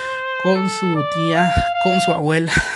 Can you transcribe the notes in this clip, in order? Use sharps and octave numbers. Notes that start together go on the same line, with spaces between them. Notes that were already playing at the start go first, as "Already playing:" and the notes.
Already playing: C5
A4
D5
F5
F5